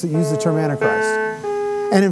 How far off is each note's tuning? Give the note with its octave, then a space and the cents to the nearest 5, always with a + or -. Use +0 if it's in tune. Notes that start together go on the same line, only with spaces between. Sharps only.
A3 -35
A3 -15
G#4 -20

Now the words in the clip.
that use the term Antichrist. And in